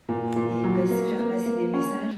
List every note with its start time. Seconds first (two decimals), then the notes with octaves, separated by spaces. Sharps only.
0.09 A#2
0.36 A#2
0.64 F#3
0.91 A#3
1.19 A#3
1.46 A#3
1.74 C#4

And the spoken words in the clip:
et faire passer des messages.